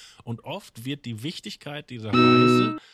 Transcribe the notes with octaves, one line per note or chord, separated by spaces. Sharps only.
B2 D#4 E6